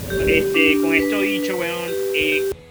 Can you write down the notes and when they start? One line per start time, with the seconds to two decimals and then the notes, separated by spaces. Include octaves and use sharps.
0.10 G4
0.54 D4
0.99 B4
1.43 B4
1.88 G4
2.32 G4